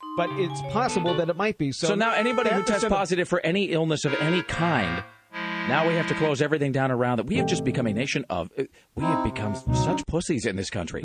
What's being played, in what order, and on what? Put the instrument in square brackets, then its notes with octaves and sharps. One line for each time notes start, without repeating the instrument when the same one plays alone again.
[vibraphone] D#4 C6
[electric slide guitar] C#3 G4
[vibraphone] G#5
C#5
[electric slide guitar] B3 A4 B4 [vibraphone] A5
[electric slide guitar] C3 D5 [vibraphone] F#4 A4 C#6
[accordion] A4
[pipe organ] D#4 E4 G#4 A#4 C#5
A2 A#3 C5
F3 G#3 E4
[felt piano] A1 C3 G4 A4 G5
[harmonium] C4 D#4 E4
C3
[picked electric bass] C#2 B2 [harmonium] F#3 D#4
[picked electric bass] C#4 D4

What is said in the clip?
But it's possible that it might be. So, So, now anybody who tests positive for any illness of any kind, now we have to close everything down around that. We have just become a nation of. We have become such pussies in this country.